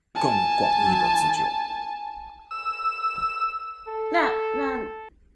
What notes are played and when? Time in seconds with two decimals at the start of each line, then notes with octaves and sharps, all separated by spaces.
0.15 G#5 A5
2.51 E6
3.88 A4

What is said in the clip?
更广义的自救。对，那那。